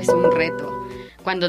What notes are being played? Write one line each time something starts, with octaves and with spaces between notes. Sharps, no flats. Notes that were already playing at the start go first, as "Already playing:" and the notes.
Already playing: B2 G3 B3
B4
B4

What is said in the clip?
es un reto. Cuando